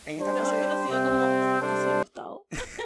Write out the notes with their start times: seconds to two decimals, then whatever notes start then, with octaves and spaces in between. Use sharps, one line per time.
0.17 G3 D4 G4 C5
0.88 C3 G3 C4
1.60 C3 G3 D4 A4 C5